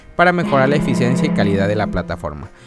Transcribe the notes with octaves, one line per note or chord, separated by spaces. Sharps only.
E3 F3 G#3 F4 G#4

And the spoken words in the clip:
para mejorar la eficiencia y calidad de la plataforma.